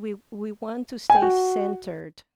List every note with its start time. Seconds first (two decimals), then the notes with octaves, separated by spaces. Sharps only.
1.10 G#5
1.16 G5
1.22 F#4